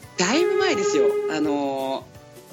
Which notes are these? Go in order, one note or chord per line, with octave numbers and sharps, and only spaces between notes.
G#4